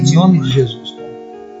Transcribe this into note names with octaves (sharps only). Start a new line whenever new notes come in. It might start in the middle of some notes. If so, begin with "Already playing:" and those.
Already playing: E3 G3 C4